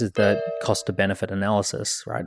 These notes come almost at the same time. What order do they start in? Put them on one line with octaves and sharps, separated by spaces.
A#4 D5 E5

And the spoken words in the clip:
is the cost to benefit analysis, right?